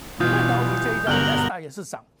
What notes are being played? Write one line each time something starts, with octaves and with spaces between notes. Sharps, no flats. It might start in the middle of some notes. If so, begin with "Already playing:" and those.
B2 E3 G3 F4 D#6 G6
G2 B2 D3 A#4 F6 F#6 F#7